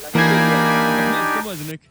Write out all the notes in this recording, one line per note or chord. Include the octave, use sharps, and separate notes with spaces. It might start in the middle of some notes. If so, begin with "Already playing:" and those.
E3 A#3 D4 D#4 G4 G#5 B5 G#6